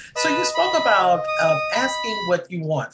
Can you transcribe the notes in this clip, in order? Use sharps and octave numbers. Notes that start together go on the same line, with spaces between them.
B4 D#5 A5 B5
B5
D#6
B5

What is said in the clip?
So you spoke about uh, asking what you want.